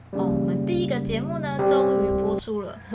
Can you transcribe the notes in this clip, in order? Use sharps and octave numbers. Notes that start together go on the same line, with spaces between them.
D#2 C#3 G3
C3 G3 C4 G4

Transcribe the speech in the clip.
哦，我们第一个节目呢，终于播出了，